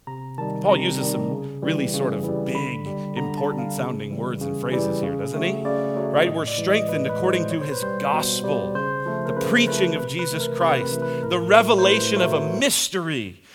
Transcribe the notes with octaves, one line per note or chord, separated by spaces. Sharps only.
C3 A#5
D#3 G3 A5
C3 A#5
D#3 G3
C#3
E3 G3
C#3
E3 G3
D3 B5
G3
D3 A#5
A5
G3
F5
C#3
E3 G3
C#3
E3 G3
C#3
F#3 A3
C#3 D5
F#3 A3
A2 D#5
D5
E3 G#3
D#5
A2 B4
B4
E3 G#3
C5
B2 C#5
C5
B4
G3 C5
B2
G3
C#3 C5
F3 A3
A#4
C#3 B4
F3 A3 B4
C3 B4
B4
E3 A3
A#4
C3 B4
B4
E3 A3
B4
A2 A#4
F#3 A3
C5
A2 B4
F#3 A3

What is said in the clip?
Paul uses some really sort of big, important sounding words and phrases here, doesn't he? Right? We're strengthened according to his gospel, the preaching of Jesus Christ, the revelation of a mystery